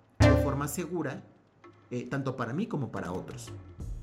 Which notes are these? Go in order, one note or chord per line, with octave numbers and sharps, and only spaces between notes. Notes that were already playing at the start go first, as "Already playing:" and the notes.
D#2 A2 C4 D4 D5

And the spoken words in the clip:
de forma segura, eh, tanto para mí como para otros.